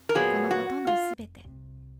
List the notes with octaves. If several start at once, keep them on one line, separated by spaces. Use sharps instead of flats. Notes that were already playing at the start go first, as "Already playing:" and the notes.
A#4
A#2 F#3 B3 G#4
F#4
F4